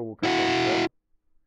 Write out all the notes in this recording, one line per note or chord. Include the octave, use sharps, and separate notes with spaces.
E4 F#4